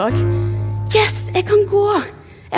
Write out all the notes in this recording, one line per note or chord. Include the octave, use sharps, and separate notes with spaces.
G1 G#2 C#4 F4 A5